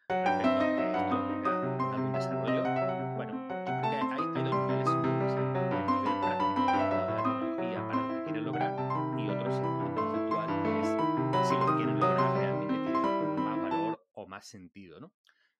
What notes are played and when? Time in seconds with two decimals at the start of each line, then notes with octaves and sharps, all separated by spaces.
0.10 F#3 F#5
0.26 G2 G5
0.44 C4 E5
0.60 D#4 D#5
0.78 F#3 E5
0.94 G2 F#5
1.11 C4 D#6
1.29 D#4
1.45 F#3 D#6
1.62 C3
1.79 C4 C6
1.97 C3
2.14 F#3 E5
2.31 C3
2.48 C4 D#5
2.65 C3 F#5
2.76 E5
2.82 F#3
2.89 F#5
2.99 C3
3.15 A3
3.32 C4
3.50 F#3 F#5
3.67 C3 F#5
3.83 A3 A5
4.01 C4 C6
4.18 E3 D#6
4.35 C3
4.52 G3 C6
4.69 C3
4.86 E3 D#6
5.04 C3
5.20 G3
5.37 C3
5.55 F#3
5.71 G2
5.88 C4 C6
6.05 G2 B5
6.22 F#3 A5
6.39 G2 B5
6.56 C4 B5
6.68 G5
6.73 G2
6.79 E5
6.91 F#3 E5
7.08 A2
7.18 C6
7.25 C4 D#6
7.41 E4
7.58 F#3
7.76 A2
7.93 C4 C6
8.09 E4
8.26 D#3
8.44 C3
8.53 F#5
8.60 G3 G5
8.78 C3 A5
8.90 C6
8.95 D#3 B5
9.12 C3
9.29 G3
9.46 C3
9.63 E3 B5
9.80 G2
9.96 A3 C6
10.14 E4
10.31 E3 C6
10.48 G2
10.65 A3
10.83 E4
10.99 D#3 B5
11.17 C3
11.33 F#3 B5
11.50 C3 C6
11.61 C6
11.67 D#3 D#6
11.84 C3
12.01 F#3 D#6
12.18 C3 C6
12.35 G3
12.52 D#3
12.69 C4
12.86 E4
12.95 C6
13.04 G3 B5
13.20 D#3
13.37 C4 B5
13.54 E4
13.71 E3 A5